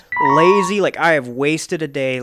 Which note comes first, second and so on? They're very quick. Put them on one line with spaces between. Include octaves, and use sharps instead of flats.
B6 B5 A#5 A#6 C#6